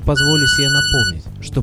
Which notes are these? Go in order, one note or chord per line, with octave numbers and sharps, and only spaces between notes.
F#6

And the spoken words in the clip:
позволю себе напомнить, что